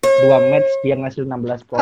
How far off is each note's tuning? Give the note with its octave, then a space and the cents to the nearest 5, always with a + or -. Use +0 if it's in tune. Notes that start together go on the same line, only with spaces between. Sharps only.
C#5 -40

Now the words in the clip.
Dua match dia ngasih 16 poin.